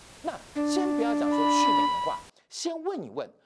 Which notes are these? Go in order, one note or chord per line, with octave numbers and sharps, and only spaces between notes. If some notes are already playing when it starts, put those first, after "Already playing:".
D4
B5